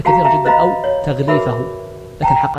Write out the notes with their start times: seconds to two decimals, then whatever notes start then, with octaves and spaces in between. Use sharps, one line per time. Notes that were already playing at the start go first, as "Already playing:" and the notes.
0.05 F#4 G4 F5 A5 A#5
0.25 G4 E5 A5 A#5
0.45 B4 C5 D#5 F5 A#5 B5
0.84 C#5
1.28 F#4 G#4 A#4 B4 E5 B5
2.23 G5 A5 A#5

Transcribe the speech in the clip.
كثيرة جدا أو تغليفه. لك الحق